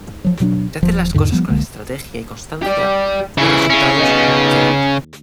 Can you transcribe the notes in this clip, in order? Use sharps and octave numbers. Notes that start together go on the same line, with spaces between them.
F3 F#3
B2 F#3 C#4 D4
D#1 F3
E2 G#2 D3
F3 G3 B3
C2 D3 G#3 A#3
G4 D5
C#3 E3 E4
C#3 C#4
B3 D#4